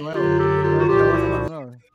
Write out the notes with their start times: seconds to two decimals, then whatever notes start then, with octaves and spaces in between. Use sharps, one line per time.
0.14 F#2 D3 F#3 F4 G4
0.38 G4 A4
0.63 F4 G4
0.79 F#4
0.87 C2 A#2 F3 F4 G4
1.12 E4 F#4